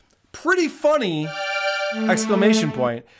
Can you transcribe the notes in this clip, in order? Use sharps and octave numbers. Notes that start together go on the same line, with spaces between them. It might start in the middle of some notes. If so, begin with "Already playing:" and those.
D5 G5 D6 F6
A3